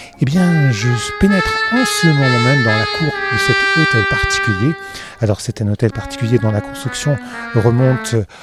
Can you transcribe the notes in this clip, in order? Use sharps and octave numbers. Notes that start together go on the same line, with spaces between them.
G4
G#4
A4
G#4
A4
G#4
G4
C#4
C#4
B3
A#3
A3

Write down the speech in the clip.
eh bien je pénètre en ce moment même dans la cour de cet hôtel particulier. Alors c'est un hôtel particulier dont la construction remonte